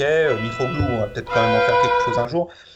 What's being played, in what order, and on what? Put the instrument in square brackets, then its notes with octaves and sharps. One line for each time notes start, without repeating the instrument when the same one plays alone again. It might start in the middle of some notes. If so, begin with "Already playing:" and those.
[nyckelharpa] B4 E5
[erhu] B4 [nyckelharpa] F5 G5